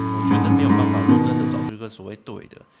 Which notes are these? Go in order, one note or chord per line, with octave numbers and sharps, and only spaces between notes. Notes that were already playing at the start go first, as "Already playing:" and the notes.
Already playing: F#2 A2
F#2
G#2
G#2
F#2
G#2
B2 D#3